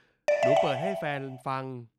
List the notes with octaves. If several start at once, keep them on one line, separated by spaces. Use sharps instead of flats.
D5
E5
F#5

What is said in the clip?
หนูเปิดให้แฟนฟัง